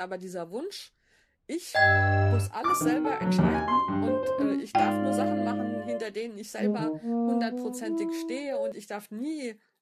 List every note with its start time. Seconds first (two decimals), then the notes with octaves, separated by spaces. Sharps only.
1.75 G2 D#5 G5 E6 G#6
2.64 D6
2.81 D#3
3.04 A4
3.21 F#3
3.38 D#2
3.54 G#5
3.68 C6
3.88 G2
4.07 C5
4.23 C5
4.38 C#4
4.75 G#2 F4 D5 G5
6.59 G#3
6.78 D#3
7.01 A#3
7.49 B3
7.82 E4
8.49 C#5